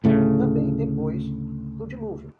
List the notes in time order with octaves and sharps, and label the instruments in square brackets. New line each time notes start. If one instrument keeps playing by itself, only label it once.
[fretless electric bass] D2 A2 C#3 A3